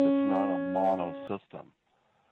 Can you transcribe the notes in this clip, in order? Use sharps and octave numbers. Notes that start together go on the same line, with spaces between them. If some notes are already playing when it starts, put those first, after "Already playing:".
Already playing: C#4